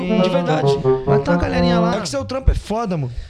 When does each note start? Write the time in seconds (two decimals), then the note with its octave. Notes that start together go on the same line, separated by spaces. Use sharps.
0.09 A3
0.18 F#3
0.33 F3
0.48 D#3
0.63 C#3
0.84 C3
1.07 C#3
1.28 F3
1.50 F3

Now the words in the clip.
tem- de verdade. Mas tá uma galerinha lá. É que seu trampo é foda, mano.